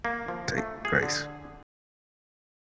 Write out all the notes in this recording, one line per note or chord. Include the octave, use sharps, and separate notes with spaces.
A#3
F3
A3
G#4
D3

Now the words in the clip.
Take grace.